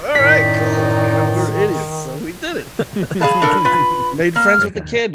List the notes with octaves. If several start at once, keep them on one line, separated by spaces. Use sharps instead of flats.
F#2 A2 D#3 D#4 D5 B6
G#4 F5 A5 B5
D4 A4 A#4
F4 B4
A#3 F6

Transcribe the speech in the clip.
all right, cool. You know, we were idiots, so we did it. Made friends with the kid.